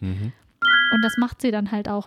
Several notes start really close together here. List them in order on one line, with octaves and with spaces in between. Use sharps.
F6 G7 B6 F#6 G#6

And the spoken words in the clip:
Mhm. Und das macht sie dann halt auch.